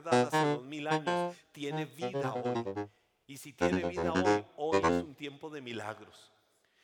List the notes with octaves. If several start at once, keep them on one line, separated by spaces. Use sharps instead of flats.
B2
D#3
D3
D#3
F3
D#3
B2
C#3
C3
B2
B2
A#2
G2
G#2
F2
F#2
F2
E2
F2
F#2
G#2
G2
E2
F2